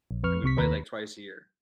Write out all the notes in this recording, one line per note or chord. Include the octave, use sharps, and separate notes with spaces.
A#1
F2 B4 C#6 F6
C2 C3 C#6 B6
D#2 B4 A#5 B5